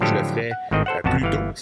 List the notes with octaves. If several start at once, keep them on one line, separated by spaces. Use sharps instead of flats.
A2 D3 F3 F#3 G4 A4
F#5
G#1 A2 D#3 C4 D#5
A4 C5 F#5
A1 F2 B3 F#4 A5
G1 E3 F5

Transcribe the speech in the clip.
que je le ferais euh, plus tôt.